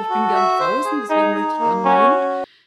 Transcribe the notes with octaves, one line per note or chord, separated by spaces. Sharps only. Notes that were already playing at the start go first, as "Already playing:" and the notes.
Already playing: A4
F#4
E5
C5
G#4
D#4 G#4
D#4
A#3
C#4 F#4
C#4